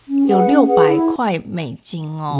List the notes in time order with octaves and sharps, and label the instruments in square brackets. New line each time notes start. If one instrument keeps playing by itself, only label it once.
[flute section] C#4
G#4 B4 F#5
C#4
G#4 B4 F#5
E4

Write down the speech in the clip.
有六百块美金哦。